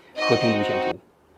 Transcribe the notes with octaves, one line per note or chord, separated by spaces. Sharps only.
C4 D#4 F#4 D#5